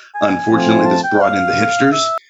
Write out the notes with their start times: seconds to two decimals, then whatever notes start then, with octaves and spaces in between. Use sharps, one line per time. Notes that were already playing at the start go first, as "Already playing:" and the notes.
0.15 G#5
0.51 F3 A3 C4 F4
0.86 A5
1.04 G5
1.21 F5
1.92 E5